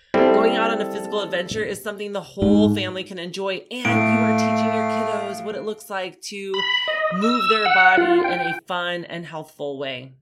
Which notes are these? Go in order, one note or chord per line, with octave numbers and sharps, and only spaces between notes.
G3 C4 E4 A4
G#2
A2 A3 F5 D7
B5
D#5
E6
F#5
F4
G5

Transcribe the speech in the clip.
Going out on a physical adventure is something the whole family can enjoy and you are teaching your kiddos what it looks like to move their body in a fun and healthful way.